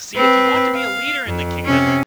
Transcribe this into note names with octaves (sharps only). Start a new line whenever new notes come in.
C4 B4
F5
F2
C3 C#4